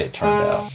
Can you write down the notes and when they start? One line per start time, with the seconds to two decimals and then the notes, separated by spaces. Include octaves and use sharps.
0.22 G#3 G#4